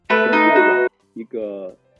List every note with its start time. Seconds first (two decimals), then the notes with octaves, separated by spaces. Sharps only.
0.10 A3 B4
0.33 D#4
0.56 F#4